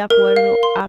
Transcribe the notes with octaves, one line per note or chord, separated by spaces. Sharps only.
A#4
F5
C6